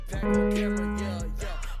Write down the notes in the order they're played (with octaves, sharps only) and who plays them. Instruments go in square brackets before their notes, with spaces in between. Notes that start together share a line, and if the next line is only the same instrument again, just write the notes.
[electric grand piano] G#3 B4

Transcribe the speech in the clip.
pack on camera, yeah, yeah.